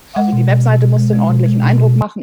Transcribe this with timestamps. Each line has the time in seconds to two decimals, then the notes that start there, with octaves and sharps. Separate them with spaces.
0.16 G#3 F#5
0.33 B2
0.48 B2
0.65 B2
0.81 B2
0.97 G#3
1.13 G#3
1.30 B2
1.46 G#3
1.63 B2
1.78 B2